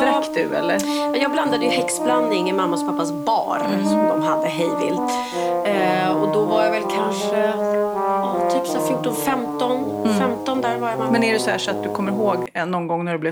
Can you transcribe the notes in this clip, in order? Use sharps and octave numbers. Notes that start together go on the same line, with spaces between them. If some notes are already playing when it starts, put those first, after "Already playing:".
Already playing: D#4
D4
D4
D4
F3
D#4
D4
D4
D#4
D#4
D4
B3
F3
D#3
D#3
F3
G3
G#3
G#3
G3
F3
D#3
D3
D3
G#2
B2
C3
B2
G#2
B2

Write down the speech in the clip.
drack du eller? Jag blandade ju häxblandning i mammas och pappas bar Mm. som de hade hejvilt. Eh, och då var jag väl kanske ja, typ så här 14, 15. 15 där var jag. med. Mm. Men är det så här så att du kommer ihåg någon gång när du blev